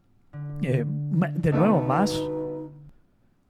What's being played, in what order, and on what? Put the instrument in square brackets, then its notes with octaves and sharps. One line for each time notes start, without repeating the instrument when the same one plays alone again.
[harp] D3
[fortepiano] B1 A3 B3 [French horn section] G3 F#4 B4 [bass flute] D#4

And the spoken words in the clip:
eh, de nuevo, más,